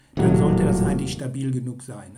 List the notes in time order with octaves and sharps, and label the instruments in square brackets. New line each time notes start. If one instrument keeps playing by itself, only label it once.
[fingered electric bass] D#1 D#2 A2 F#3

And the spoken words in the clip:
dann sollte das eigentlich stabil genug sein.